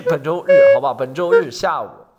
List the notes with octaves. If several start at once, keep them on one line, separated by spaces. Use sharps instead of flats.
B4
C#5
A#4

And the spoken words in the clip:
本周日，好不好？本周日下午，